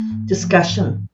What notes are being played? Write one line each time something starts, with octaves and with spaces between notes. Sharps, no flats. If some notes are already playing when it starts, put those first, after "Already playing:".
Already playing: A3
G#2
F3
G#2